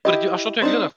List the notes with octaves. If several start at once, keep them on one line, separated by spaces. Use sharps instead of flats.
E4 G4 D#5
C4 D4 D#4